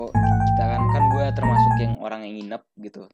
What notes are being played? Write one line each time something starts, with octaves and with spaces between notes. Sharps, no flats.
A1 G#2 E3 A3 G#5
G5
F#5
G5
B1 A2 F#3 C6
A#5
A5
G#5
A#1 A#2 F#3 A3 A#5
A5
G#5